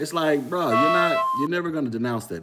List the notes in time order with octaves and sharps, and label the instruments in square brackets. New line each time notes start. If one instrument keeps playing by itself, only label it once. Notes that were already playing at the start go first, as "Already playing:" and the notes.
[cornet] E5 [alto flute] C#6
[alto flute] C6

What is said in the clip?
It's like, bro, you're not, you're never going to denounce that.